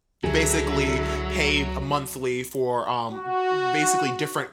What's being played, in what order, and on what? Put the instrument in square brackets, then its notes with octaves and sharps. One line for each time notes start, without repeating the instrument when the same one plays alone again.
[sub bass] C#2 [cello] D3 E4 [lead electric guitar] F#3 [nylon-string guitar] G#4
[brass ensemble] F#4